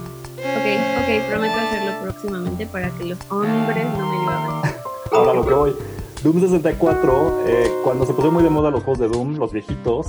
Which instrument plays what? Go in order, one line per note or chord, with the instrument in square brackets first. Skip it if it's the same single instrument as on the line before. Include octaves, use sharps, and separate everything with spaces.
[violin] C#4 C5
A3 A5
[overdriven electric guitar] D#2 [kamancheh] A3 F5
[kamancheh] A#4 C6
[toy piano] G#4 A4 G5 A#5 B5 D#6
F#4 G#4 A#4
[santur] F#4
D#4
C5
A#4